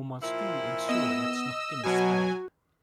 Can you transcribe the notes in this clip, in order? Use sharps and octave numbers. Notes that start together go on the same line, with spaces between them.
A#2 F3 E4
B3 D#5 E6
B2 F#3 F#4 G#5